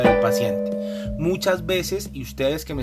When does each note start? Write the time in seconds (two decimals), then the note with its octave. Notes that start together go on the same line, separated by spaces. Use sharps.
0.04 G#3 B4 D5 G5